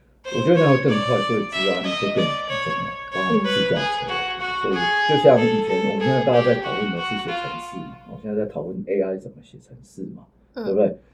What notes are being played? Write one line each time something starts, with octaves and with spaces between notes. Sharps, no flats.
C5
C#5
D5
E5
D#5
D5
C#5
C#5
B4
G#4
F#4
F#4
G#4
A4
A4
G#4
G4
F#4
F#4
F4